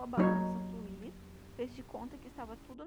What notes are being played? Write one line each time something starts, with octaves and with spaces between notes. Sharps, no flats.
F#3 A#3 D#4 C#5